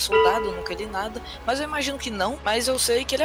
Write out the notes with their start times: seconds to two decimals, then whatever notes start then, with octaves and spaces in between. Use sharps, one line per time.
0.12 A4 B5 F6 B6 F#7